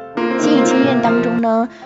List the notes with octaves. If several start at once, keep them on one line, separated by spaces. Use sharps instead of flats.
A#3 F4
C4
D#3 A#3
C4 F4
A#3
C3
F3 A#4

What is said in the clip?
《心语心愿》当中呢，